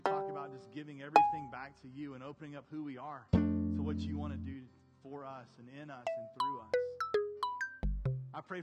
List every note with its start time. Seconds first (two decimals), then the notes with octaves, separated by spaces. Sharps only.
0.06 G3
1.16 G#5
3.33 F2 A3 D4
6.07 E5
6.40 B5
6.74 B4
7.00 E6
7.14 G#4
7.43 B5
7.61 G6
7.83 G1
8.05 C3